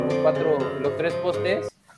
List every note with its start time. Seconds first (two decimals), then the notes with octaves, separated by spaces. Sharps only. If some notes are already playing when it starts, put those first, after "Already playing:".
Already playing: F2 D3
0.10 F3 D5
0.35 C#3
0.60 F#2
0.84 G#2
1.10 F3
1.34 G#2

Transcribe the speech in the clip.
los cuatro, los tres postes.